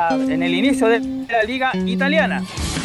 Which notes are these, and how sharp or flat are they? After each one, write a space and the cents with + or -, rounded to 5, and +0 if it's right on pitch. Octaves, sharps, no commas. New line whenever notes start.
C4 +15
F#3 +5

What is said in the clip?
en, el inicio de la liga italiana.